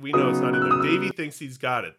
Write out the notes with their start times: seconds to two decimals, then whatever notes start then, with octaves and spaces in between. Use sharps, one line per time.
0.13 C#3 F#3 B3 D#4 D#6
0.53 F#6
0.62 E6
0.71 D#6
0.80 E6